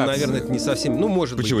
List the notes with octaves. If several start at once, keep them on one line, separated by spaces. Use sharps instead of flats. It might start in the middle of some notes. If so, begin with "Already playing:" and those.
C3 G3
A3
D#3
A#3
A2 D4
D#4
F3
D#4
D4
A#2 D#4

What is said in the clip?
Ну, наверное, это не совсем... Ну, может Почему?